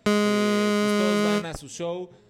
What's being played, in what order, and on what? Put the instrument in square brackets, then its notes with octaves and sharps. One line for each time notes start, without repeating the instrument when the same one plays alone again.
[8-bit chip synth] G#3